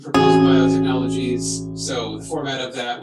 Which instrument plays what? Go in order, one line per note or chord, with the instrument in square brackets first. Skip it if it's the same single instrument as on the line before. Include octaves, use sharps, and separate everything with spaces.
[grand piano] A1 [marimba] F#4 [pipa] G#4